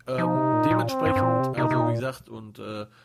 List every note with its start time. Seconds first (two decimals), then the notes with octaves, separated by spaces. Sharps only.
0.18 F3 D#4
0.36 C3
0.53 A#2
0.70 A#2
0.88 C4
1.06 G2
1.16 G2
1.23 A#2
1.40 C3
1.57 C3 D#4
1.71 C3
1.80 A#2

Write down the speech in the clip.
Ähm, dementsprechend, also wie gesagt, und äh,